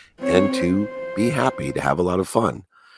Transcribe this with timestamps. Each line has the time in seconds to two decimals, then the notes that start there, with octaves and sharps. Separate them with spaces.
0.20 C4 C#5
0.58 C5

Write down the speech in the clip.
and to be happy, to have a lot of fun.